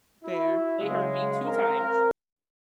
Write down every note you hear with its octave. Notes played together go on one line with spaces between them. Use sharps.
E4 F#4
C#3 F#3 G#3 F5
C4 A#4